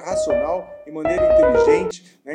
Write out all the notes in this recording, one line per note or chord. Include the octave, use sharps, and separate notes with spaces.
D#5
D5
E5
D#5
D#5
B4
A#4
A4